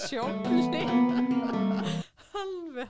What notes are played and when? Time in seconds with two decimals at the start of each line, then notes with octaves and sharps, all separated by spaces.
0.22 G3 A3
0.44 B3
0.55 E3
0.80 A#3
0.87 B3 F4
1.09 B3
1.20 C4
1.31 A#3
1.53 G3 A3
1.74 A#3
1.85 E3